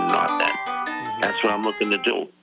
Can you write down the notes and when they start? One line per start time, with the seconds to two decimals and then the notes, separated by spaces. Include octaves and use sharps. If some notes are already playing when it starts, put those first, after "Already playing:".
Already playing: G4
0.09 B3 D6
0.28 D4 D6
0.41 B5
0.47 G4 C6
0.66 B3 D6
0.86 D#4 A5
1.05 A4
1.25 A#3 A#5
1.45 A4
1.63 G#4
1.83 C4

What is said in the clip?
the North End. That's what I'm looking to do.